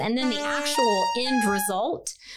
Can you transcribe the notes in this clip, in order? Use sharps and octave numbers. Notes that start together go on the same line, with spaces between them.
D4
A#5
G#5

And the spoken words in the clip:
And then the actual end result